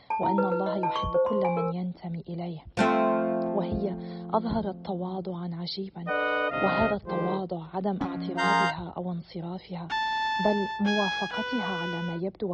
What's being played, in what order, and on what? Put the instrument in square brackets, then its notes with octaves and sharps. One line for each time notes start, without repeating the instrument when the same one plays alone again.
[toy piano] A5
E4
B4
B4
D#5
A5
C#6
C5
C6
G#5
A#4
[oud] F3 A3 C4
[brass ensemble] D4 A4 B4 D5 D#5 F#5
G1 D#2 C3 D4 D#5 F5
D#3 F3 G3 G#3 G4 C5
[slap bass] F3 C#4
[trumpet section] F4 G#4 A#4 [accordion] F5 A#5 G6
[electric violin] A5
G#5
B4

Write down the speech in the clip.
وأن الله يحب كل من ينتمي إليه. وهي أظهرت تواضعا عجيبا وهذا التواضع عدم اعتراضها أو انصرافها بل موافقتها على ما يبدو